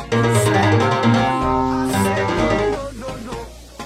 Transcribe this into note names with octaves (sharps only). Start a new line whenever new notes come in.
A#2 A#3
A#2 A#3
G#2 G#3
G#2 G#3
G2 G3
G#2 G#3
A#2 A#3
C3 C4
C3 C4
A#2 A#3
C3 C4
G2 G3
G2 G3
G2 G3
F2 F3
D#2 D#3
G3
G#3